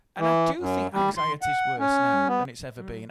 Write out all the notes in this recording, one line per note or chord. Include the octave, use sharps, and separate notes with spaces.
E3
F#2
G3
C6
F#5
C#4
B3